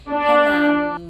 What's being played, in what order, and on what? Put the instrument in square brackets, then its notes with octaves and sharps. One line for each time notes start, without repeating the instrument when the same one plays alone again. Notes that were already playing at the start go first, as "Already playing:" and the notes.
[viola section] D4